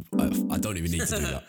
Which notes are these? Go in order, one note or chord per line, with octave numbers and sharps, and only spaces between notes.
G3 A3 B3 C4 D4